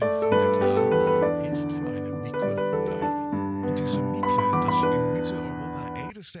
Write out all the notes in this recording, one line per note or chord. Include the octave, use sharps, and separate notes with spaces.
A3 D5
A4
G2 B4
B3 G4
A4
E2 B4
B4
D4 D5
D3
B3
D3
B4
G3 D5
B4
E2 A4
A4
D4 A5
G2
B3
G2
B3 B5
B5
E2 D6
B5
D4 B4